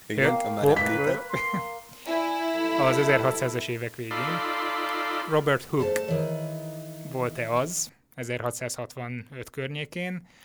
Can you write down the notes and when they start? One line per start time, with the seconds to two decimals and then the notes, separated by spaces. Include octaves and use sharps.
0.24 A#3 F5 G5
0.76 B4 B6
1.29 C6
2.07 E4 D5 E5 G#5
2.54 B1 G3 A4
4.11 D#4 F4 A4 D5 B5 C6
5.79 G2 A3 G#4 C5 A5
6.08 D#3 E3 C#5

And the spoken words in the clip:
Igen, Hoek- a már említett. Az 1600-as évek végén. Robert Hooke volt-e az, 1665 környékén,